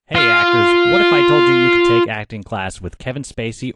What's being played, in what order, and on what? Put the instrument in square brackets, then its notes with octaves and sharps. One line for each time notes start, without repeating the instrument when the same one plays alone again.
[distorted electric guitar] F4 F5